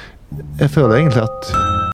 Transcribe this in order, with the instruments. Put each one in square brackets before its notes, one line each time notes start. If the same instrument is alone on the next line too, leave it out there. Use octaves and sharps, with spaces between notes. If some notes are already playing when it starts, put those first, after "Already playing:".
[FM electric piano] D2
[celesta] C5 G5 D#6
[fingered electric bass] F2 G#2 [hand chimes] E6 [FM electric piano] G6